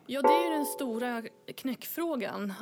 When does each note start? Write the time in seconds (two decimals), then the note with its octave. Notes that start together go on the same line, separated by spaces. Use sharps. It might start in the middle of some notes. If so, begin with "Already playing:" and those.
0.24 F#4 G#4 B4 C#5 F5 A5